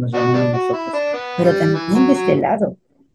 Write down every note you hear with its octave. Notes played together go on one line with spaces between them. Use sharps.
B3 D4 F#4
G3 B3 D4
F#4
E4
D4
B3
G3
E3
F#3
F#3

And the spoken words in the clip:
nos llamamos nosotros, pero también de este lado.